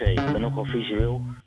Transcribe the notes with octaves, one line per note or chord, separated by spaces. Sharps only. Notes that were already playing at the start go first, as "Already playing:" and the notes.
A2
C#3
D3
C#3
B2
B2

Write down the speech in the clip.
Ik ben nogal visueel.